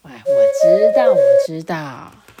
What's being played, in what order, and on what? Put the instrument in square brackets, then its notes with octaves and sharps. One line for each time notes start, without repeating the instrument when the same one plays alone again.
[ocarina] C#5
D#5
C#5
C5
C#5